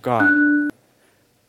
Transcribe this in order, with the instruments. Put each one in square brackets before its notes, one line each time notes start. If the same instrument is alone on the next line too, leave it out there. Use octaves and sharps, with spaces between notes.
[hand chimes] D4 F#6